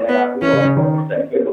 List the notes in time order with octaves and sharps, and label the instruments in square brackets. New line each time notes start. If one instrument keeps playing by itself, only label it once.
[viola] B3
[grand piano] E3 [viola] C#4
[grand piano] C#3
C#3
D#3